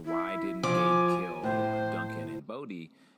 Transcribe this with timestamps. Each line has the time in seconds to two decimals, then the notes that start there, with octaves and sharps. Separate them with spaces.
0.05 E4
0.63 F3 G#5 D6
1.43 A2 C5